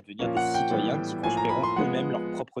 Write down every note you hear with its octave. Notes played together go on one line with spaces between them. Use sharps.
A#2 F3 A#3 C#4
F#5
G5
A2 E3 G3 B3
A2 F3 A#3 G#5
A#5
B5
C6
F3 G#3 B3 F#5